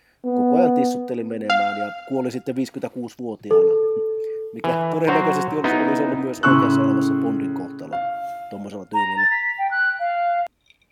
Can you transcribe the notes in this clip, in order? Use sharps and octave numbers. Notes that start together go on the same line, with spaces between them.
B3
F5
A4
E3
F#3 F#4 C5 A#5
B3 D#4 E4
A2 C#3 C6 C#6 E6 F#6
F5
A#5
A6
B6
G5
F#6
F5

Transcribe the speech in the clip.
koko ajan tissutteli menemään ja kuoli sitten 56-vuotiaana, mikä todennäköisesti olisi, olisi ollut myös oikeassa elämässä Bondin kohtalo tuommoisella tyylillä.